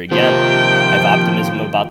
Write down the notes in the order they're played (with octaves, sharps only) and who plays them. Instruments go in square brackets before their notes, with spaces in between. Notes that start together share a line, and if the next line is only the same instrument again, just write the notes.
[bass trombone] C3 [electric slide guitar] D#3 A#3 [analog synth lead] F3 [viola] G5